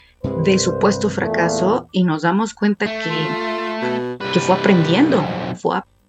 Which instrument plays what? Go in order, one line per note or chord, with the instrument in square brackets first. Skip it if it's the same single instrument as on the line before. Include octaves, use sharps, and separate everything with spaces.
[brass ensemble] C2 B4 C5 [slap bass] G2 C3 G#3
[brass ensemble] E2 A#2 [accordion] A3
[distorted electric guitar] A3
[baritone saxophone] F4
B2
[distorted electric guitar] C2 B4 [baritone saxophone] G3
[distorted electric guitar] B1 F2